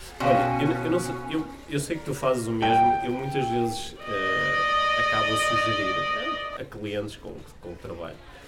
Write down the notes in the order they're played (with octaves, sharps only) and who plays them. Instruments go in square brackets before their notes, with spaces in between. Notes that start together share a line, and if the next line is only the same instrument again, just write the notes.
[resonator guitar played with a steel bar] B2 [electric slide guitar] C#4 [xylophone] F5 G5 C6
[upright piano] G5
[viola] D5 D#5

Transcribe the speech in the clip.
Olha, eu, eu, não sei, eu, eu sei que tu fazes o mesmo, eu muitas vezes eh, acabo a sugerir eh, a clientes com, com que trabalho,